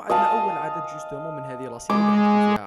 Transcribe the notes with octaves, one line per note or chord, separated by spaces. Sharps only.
D#5 F5 A5
G#3 D6